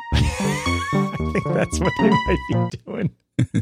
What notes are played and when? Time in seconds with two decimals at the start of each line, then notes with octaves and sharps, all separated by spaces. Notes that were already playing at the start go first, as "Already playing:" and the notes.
Already playing: A#5
0.12 D2
0.40 D3 G3
0.66 F2 C#6
0.93 D3 G3
1.19 D#2
1.46 D3 F3
1.72 D#2
1.85 B5
1.99 C#3 F#3 A3 A#5
2.12 B5
2.26 C2
2.52 A#2 F3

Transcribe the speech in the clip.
I think that's what they might be doing.